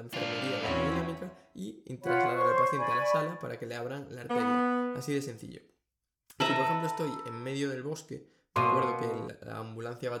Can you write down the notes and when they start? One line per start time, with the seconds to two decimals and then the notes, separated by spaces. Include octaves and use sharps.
0.14 G#2 D4 F4 F5
0.63 E2 C4 C#4 E4 F#4 B5
2.03 F4 C#5 F#5 B5
2.35 C5 C#5 C#6
2.78 D5 G#5 B5 C#6
4.30 B3
6.40 A4 B4 D#5 E5 A#5
8.56 B2 A#3 C#4 C6 D6 D#7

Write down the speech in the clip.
enfermería de hemodinámica y trasladar al paciente a la sala para que le abran la arteria. Así de sencillo. Si, por ejemplo, estoy en medio del bosque, de acuerdo que la ambulancia va a